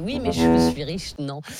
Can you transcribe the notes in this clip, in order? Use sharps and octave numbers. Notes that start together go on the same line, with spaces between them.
E2
F2
E2